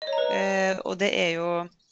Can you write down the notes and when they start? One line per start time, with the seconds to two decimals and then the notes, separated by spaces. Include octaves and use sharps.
0.02 D#5
0.07 C#5
0.13 A#5
0.18 B4